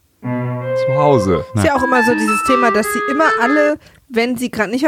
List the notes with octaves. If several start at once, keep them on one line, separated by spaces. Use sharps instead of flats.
B2
C5
E4
A5
D#4
E6
G4
G#4
A4
G#4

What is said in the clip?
Zuhause. Ist ja auch immer so dieses Thema, dass sie immer alle, wenn sie gerade nicht